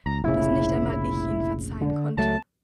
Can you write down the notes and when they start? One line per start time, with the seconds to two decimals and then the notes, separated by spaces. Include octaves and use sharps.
0.06 C#2 A#5
0.24 F1 A#1 C#3 E4
1.81 D3
2.17 C#2 F#3 A3 A5